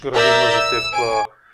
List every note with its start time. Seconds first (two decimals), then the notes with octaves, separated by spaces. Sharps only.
0.13 A#4 D5 E5 A#5 E6 G6
0.53 E6
0.93 G#5 D7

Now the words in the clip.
градивна за теб а,